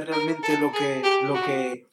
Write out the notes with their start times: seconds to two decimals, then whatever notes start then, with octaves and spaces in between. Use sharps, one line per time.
0.12 A#4
0.43 A4
0.73 G#4
1.04 G4
1.34 F#4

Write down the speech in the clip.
realmente lo que, lo que